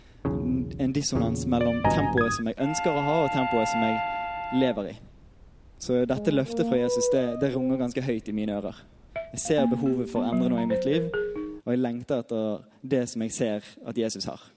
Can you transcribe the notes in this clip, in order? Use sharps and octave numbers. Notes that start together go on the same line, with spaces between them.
B1 E2 C#3
E2 A#2 C#3
D5
G#1 G2 B2 D#5 G#5 A#5
D#6 G#6
F5 A5
G#3
A#3
B4
D#5
C4
E5
F5
A#3
G4
B3
F#3
A#5
C5
A#4
G#4
D#4